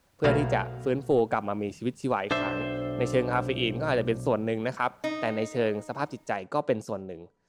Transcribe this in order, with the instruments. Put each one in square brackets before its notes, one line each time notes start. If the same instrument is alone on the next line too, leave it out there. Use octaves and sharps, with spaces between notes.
[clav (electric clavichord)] B1 B2 A3 A#3 F#4 F5
[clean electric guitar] B1 D4 C5 E5
[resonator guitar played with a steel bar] D#4